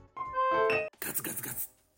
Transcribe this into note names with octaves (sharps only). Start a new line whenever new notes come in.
C6
C5
E4 A4
D#5 E7